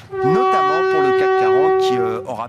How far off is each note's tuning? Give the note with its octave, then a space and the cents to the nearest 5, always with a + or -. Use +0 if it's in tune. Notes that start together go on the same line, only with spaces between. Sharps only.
F#4 +40